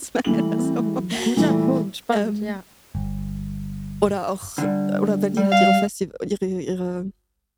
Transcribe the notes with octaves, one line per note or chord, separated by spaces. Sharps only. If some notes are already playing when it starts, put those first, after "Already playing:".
E3 G3 A3 F#7
A#3 F#4
A#2 E3 G3 A3
G1
D3 G3
G3
F5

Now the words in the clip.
mhm, so. Guter Punkt, spannend, ähm, ja. Oder auch, oder wenn die halt ihre Festival, ihre, ihre,